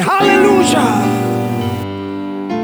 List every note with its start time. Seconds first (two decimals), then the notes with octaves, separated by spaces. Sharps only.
0.20 D2 A#2 B3 C#4 F4 C#5